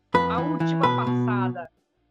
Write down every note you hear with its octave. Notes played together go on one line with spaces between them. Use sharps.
F2 B4
E3
E3
B2 B4
B2